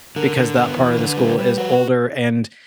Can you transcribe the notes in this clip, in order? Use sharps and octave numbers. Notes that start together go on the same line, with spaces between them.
D3 A#4
D3
B3
E3
D3 B4
G3
G3
F#4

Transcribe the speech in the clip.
because that part of the school is older and